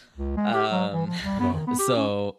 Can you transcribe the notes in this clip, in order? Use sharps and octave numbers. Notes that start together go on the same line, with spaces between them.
C#2
G#3
G4
F#3
E3
F3
G3
B3
D#3
B3
G4
C#4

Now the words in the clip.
Um, well, so